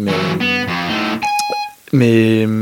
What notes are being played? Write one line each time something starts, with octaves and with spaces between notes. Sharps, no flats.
E3 F#3
B3
F2
A2 D#4
G#5